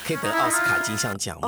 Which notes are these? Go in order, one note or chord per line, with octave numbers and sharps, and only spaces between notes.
C#4
D#4
E4
D#4
F4